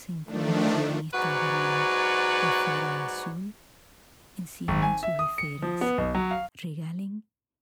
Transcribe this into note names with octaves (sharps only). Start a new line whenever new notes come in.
D#3 F3 A3 D4
G#2 F#3 F#4 B4 C#5 D5
G#1
G#5
E5
D#6
C#7
F3
B3
B1
F#3
F5